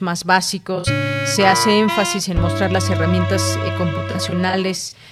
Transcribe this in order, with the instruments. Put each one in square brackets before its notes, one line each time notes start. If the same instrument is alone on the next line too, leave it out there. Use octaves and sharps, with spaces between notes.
[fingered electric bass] A2 C#3 D4 [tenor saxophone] C#4
[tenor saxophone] A#2 [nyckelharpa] B5
[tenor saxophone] F4
[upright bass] G2 [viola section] E4 C#5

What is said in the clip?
más básicos, se hace énfasis en mostrar las herramientas eh, computacionales